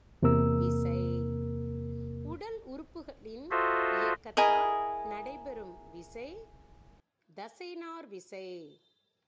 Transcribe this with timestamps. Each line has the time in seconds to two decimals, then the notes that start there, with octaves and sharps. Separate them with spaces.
0.22 E2 C3 A#3 A#4 E6
3.51 F4 F#4 A4 C5 D#5 E5
4.37 E4 G#4 A#4 D#5